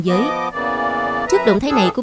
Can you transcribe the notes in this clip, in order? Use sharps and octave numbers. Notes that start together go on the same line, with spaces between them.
F3 B3 D#5 D6
E2 C#3 E3 A#3 D5
F#2 B4 E5 A#5
G2 G3 D4 G#4 A4 E6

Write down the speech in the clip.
giới. Trước động thái này của